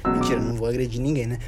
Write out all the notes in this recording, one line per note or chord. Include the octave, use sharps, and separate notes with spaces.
C#2 B2 F#3 E6
D6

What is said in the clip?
Mentira, não vou agredir ninguém, né?